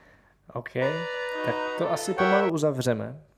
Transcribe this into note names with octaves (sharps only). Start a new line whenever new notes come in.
B4 D5 A#5
D#4 F#4
F4 A4
A#4 C#5 E5 F#5 G5